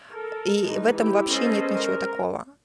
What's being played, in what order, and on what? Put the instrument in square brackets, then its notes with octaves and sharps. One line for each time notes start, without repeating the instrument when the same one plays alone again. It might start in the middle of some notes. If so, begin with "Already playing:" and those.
[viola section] A4 A#4
E3 G#3 D#4
E4 G4
G#3 B3 C#4 A4 C5 D#5
A#4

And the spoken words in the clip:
И в этом вообще нет ничего такого.